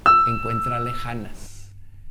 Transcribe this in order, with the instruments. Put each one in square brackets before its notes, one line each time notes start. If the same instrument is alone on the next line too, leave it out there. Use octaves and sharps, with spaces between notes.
[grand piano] E6